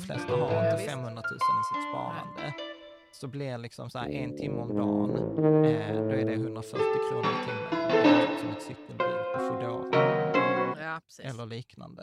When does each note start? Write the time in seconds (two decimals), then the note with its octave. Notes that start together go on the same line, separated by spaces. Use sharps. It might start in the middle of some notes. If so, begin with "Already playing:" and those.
0.14 F3 D4
0.28 B2 B3
0.48 A2 E3
1.24 F6
1.41 C6
1.74 D4
2.38 E4
2.58 D5
4.01 D2
4.38 G#1
4.69 G#2
5.09 A1
5.37 D#3
5.89 A2
6.75 G4 A4
7.23 G3 B3
7.48 B4
7.72 E4
7.89 B3 E4 A4
8.04 A#2 C4 D4
9.00 F4 C5
9.34 C4 F#4
9.93 D#2 C#3 F#3 A#3 C4 A#4 D#5 F#5
10.34 B1 C#4 C5 G#5
10.56 C4 F#4 B4